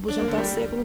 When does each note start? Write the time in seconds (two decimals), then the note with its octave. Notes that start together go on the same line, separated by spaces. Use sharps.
0.08 D4
0.18 A#3
0.28 D3
0.38 G3